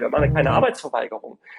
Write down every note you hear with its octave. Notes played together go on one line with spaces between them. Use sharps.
C2 D#3
A#2 D#3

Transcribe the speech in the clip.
Wir machen keine Arbeitsverweigerung.